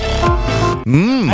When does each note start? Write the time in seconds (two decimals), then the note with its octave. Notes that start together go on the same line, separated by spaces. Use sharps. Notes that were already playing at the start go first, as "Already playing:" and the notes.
0.22 B2 F4
0.48 C3
0.61 F4